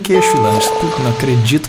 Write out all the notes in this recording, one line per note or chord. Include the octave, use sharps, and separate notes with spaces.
A4 A5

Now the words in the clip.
queixo, Filante. Não acredito